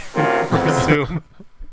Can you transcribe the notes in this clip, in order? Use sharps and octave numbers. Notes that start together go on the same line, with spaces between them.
D2 A2 C3 C#4 F4 A#4
F2 A2 C#3 B3 C4